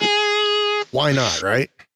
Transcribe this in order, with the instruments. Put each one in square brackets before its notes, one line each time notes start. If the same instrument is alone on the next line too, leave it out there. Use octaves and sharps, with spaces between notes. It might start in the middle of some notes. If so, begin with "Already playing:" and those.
Already playing: [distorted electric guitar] G#4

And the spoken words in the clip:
Why not, right?